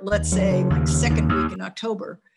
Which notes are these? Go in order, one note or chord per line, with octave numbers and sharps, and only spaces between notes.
D#2
F#3
C#3
D#2
C#3
D#2
D#2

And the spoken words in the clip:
let's say, like second week in October,